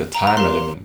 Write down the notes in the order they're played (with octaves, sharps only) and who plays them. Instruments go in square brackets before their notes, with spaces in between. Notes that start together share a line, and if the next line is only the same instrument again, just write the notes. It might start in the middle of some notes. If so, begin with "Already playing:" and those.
[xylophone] A#5
A#5
G4 A#4 F5 C6